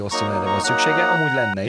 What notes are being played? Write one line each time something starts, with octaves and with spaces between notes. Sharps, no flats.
F#3 A#3 D#4 A#5 C#6
A#5 C#6
F#3 A#3 D#4 F#5 A#5